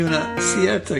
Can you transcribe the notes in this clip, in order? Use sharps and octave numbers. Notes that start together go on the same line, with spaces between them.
A#3
F3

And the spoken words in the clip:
una cierta